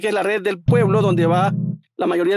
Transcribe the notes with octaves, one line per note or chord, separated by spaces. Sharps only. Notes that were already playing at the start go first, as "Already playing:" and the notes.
B2 D#3 F3 G#3